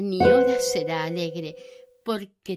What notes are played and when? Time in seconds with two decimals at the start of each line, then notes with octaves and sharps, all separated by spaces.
0.20 B4 C5 F#5